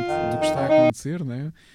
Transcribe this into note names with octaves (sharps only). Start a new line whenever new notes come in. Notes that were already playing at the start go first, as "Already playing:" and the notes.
Already playing: F4
F2 D#3
D#4
C#4
D#3 D#4